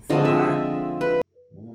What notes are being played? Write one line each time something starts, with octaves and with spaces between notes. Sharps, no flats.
D3 F3 G#3 C4 D#5
E5
B4